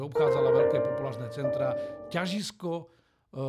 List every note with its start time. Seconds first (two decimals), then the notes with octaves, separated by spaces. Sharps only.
0.15 A#4
0.26 C5
0.37 A#4
0.47 A#4
0.58 D5
1.44 D5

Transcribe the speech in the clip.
obchádzala veľké populačné centra. Ťažisko